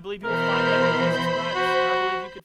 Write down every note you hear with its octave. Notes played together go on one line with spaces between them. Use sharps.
B2 E3 A#4 C5 B5 G6
F#4